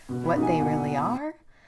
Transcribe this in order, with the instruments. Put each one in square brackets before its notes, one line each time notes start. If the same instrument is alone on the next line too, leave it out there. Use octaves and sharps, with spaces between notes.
[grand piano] B2
[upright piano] B5
[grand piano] A#3 D#4 F#4
[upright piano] G#5
[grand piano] B2 [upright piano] F#5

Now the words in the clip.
what they really are.